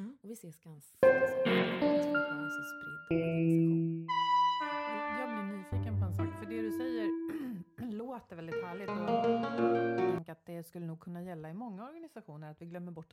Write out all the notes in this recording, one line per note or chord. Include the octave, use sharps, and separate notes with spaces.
C5
F#3 A#3
D4
F6
E3
B5
D4
G2
E4
A#4
G#3
A#3
A#3
C#4
A#2
G5
F#3